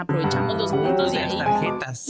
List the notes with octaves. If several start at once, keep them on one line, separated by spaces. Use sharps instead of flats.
D3
G2 F#5
G2
E3
G3 F#5
F#3 G5
F2
F2
F2
G#3 G#5
A5
B2 D6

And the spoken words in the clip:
Aprovechamos los puntos, de y las tarjetas.